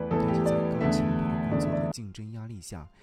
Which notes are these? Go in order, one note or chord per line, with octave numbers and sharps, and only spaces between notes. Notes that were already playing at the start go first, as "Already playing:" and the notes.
Already playing: E2 E3 A3 B4 D5
E2 E3 A3 A4
G4
D5
E2 D3 A3 E5
E2 D3 A3 D5
E5
D5